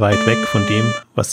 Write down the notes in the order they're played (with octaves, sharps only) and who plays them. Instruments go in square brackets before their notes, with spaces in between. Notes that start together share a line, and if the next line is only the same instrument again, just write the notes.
[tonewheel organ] A3 [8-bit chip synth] D5
[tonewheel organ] G#3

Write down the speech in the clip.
weit weg von dem, was